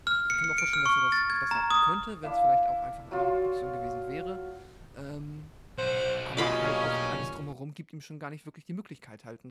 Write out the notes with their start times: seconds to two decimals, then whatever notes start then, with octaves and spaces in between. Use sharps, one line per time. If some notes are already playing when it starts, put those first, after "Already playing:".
0.07 F6
0.30 C#7
0.44 C#7
0.58 D7
0.73 F6
0.86 C#6
1.12 A6
1.30 G#6
1.51 A#5
1.70 D#6
2.24 D4 E4 E5 F5
3.11 F#3 F4 F#4 C6
5.78 B1 C5 F#5
6.37 G2 A#3 C#4 F4 D#5 B5 D6